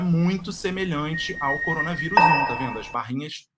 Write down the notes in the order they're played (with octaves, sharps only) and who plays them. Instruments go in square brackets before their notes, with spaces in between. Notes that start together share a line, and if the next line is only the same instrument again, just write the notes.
[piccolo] A#6
[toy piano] A#5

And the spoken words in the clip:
muito semelhante ao coronavírus 1, tá vendo? As barrinhas